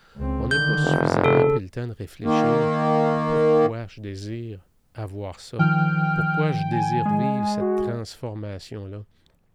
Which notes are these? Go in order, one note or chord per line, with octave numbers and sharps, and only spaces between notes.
C#2 C4
D3 D#3 G6
F1
C#3 A4
D#3 A#3
D#3 F3 G5 F6
G#5
G#3
F#4